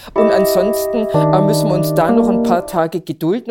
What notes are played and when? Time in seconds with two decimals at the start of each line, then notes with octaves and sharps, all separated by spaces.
0.16 E4 G4 D#5
1.14 D#3 D4
2.09 A#3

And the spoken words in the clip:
Und ansonsten äh, müssen wir uns da noch ein paar Tage gedulden.